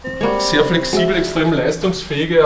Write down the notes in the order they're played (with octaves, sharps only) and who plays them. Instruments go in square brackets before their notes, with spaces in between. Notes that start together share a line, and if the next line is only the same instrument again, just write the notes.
[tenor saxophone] C4
[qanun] G3 C#5 [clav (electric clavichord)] G#3 A#3 F#4
[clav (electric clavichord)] G#3 [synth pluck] F#4 G#4 E5